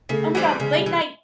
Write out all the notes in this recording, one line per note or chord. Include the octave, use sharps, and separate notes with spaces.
C#3 A3
E3 G3 C4
C#3 G#3
G3
E3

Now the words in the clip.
oh my god, late night.